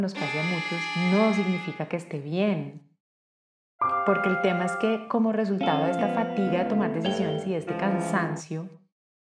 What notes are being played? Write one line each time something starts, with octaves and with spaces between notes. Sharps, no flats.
D4 G#4
G4 C5 F5 D6
F3 C#4 A4 F5
B3
C#2
A3
G2 C#5 F5 G5
C#2 E3 F3